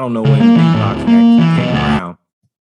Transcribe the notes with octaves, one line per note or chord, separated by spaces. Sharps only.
C#3
A#3
E3
A2
D1
A#3
E3
B2
D2